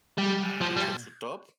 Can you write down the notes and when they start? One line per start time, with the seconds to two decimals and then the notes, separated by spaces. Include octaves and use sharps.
0.18 G3
0.61 F3
0.77 G3